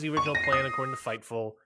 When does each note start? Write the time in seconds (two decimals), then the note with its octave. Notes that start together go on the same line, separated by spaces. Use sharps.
0.17 C#6
0.26 D#7
0.35 A#6
0.44 C7
0.52 D#6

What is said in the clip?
the original plan, according to Fightful.